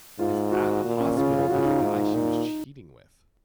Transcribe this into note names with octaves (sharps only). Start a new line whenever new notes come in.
G#2 F4
F#4
A#2
C#4
C#3 F4
F4
C#3 F#4
F4
D#4
F4
G#2
A#2 D#4